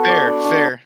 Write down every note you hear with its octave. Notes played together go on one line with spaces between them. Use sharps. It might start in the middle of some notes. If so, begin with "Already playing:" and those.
Already playing: B3 F#4 A4
D5
D4
D4